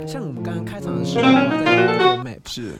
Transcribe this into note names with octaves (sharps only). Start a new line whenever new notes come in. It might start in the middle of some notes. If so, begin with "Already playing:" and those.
Already playing: D#3
A2 F3
F2 C#3 F3
A#3
A#2 F#3 C4
C#4
D#4
A#2 F3 F4
F#4
A4
F#4